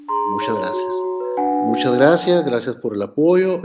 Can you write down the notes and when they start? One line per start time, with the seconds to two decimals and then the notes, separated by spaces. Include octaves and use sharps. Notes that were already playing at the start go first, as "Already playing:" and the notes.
Already playing: D4
0.08 G#4 A#5 C6
0.25 D#4
0.41 C#5
0.57 C#5
0.73 F#4
0.89 F#4
1.04 F#4
1.20 B4
1.37 D4 F#5 G#5
1.53 D4
1.68 F#4
1.85 A#4
2.00 D5
2.17 E4
2.33 E4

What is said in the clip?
Muchas gracias Muchas gracias, gracias por el apoyo.